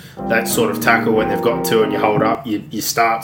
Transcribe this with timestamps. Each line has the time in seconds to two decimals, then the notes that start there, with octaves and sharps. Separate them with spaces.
0.17 G3 C4 F4
0.49 A#2 G#3 D#4 G#4
0.82 A#2 G#3 D#4 G#4
1.16 F3 C4 G4 A#4
1.48 F3 C4 G4 A#4
1.81 C3 D#3 G#3 D#4 G#4
2.13 C3 D#3 G#3 D#4 G#4